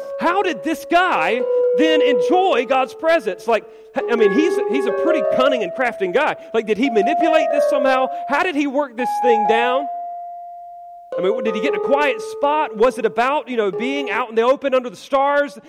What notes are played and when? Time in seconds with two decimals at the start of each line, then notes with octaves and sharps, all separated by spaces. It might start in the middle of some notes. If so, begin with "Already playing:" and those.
Already playing: C#5
1.15 C5
1.40 B4
1.64 B4
1.86 B4
2.11 A#4
2.34 A4
4.01 G#4
4.18 G4
4.36 G#4
4.54 G#4
4.72 G4
4.89 C#5
5.07 D#5
5.25 E5
6.85 F5
7.02 F5
7.21 E5
7.38 D#5
7.51 D5
7.56 C#5
7.92 F5
8.99 G#5
9.22 G#5
9.45 F5
11.12 C5
11.47 A4
11.65 G#4
11.84 A4
13.73 G#4
13.96 G#4